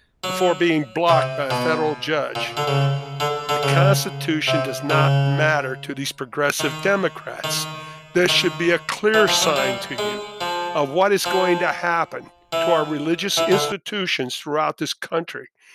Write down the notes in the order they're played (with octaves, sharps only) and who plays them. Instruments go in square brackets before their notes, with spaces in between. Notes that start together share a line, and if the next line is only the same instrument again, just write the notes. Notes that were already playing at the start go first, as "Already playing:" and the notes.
[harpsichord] F#3
C3
B2
A#2
D3
C#3
D3
D3
C#3
C3
C#3
D#3
D#3
D#3
E3
F3
F#3
G3
G#3
F3
F3
E3
E3
D3